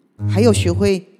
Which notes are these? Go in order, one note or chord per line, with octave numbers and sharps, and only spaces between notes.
G#2
F#2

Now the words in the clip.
还有学会。